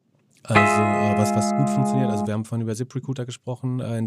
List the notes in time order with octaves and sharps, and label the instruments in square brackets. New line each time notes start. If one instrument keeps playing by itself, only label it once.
[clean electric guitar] G#3 F4 G#4 D#5 E5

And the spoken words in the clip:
Also äh, was, was gut funktioniert, also wir haben vorhin über ZipRecruiter gesprochen, äh, in